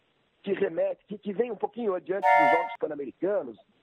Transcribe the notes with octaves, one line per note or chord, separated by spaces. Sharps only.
D5 F5 F#5 A#5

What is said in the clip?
que remete, que, que, vem um pouquinho adiante dos Jogos Pan-Americanos,